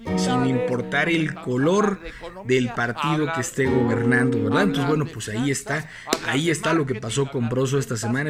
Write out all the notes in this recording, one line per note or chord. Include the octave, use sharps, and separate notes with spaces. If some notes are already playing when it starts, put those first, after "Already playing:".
F#3 D#4 A#4 C#5
C#3 A#3 C#4 F#4 A#4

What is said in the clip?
sin importar el color del partido que esté gobernando. ¿verdad? Entonces, bueno, pues ahí está, ahí está lo que pasó con Broso esta semana.